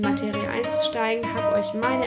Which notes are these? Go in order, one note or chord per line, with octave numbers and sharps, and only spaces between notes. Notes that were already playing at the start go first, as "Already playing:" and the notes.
C#4
C#4
D#4
E4
D#4
E4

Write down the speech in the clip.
Materie einzusteigen. Habe euch meine